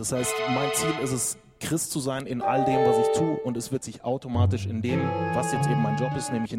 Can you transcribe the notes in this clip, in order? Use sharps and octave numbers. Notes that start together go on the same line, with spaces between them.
A4 E5 F#5 C6 D#6
G4 D5 D#5
A4
G2
E3 F3 G#4 A4 C#5
D3
D4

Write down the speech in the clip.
Das heißt, mein Ziel ist es, Christ zu sein in all dem, was ich tue. Und es wird sich automatisch in dem, was jetzt eben mein Job ist, nämlich in